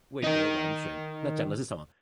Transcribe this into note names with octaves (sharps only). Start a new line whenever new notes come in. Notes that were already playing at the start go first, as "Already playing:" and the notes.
D#3 D#4